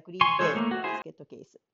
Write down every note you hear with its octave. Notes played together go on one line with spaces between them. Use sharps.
G#5 C6 C#6
E3 G#3 A4 C5 C#5
A3 A#3
F#4
E4 G#4 C5